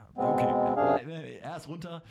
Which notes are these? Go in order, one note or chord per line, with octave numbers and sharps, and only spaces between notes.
B2 G#3 B3 C4
F#2 C3 D4 G#4 F5